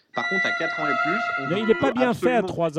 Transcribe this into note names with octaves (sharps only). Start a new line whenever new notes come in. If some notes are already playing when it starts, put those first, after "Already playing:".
F5 B6
E5 F5
F4 B5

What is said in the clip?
Par contre, à 4 ans et plus, on il n'est pas bien fait à 3